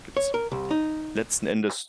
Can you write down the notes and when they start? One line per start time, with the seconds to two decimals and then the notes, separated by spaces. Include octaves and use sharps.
0.17 C#5
0.34 A#4
0.52 C2
0.71 D#4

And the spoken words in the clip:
gibt's letzten Endes